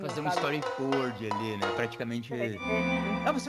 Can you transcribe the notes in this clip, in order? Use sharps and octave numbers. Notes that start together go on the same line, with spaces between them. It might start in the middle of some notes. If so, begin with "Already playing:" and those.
A3
F#3 A#3 E4
C4 B4
B3
B5
F4 G#4 A#4
D2 F3 B3 C4 D6